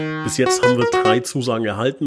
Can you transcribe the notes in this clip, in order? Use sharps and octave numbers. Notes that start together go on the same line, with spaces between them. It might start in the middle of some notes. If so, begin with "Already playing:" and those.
Already playing: D#3
F#4
B4
A#4
F#4
F#4